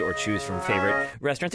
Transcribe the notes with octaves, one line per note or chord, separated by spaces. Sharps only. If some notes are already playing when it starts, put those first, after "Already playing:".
Already playing: D#5
C#3
C#3
F#3
F#5
C#4 E5
C#3 D#5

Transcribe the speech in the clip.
or choose from favorite restaurants.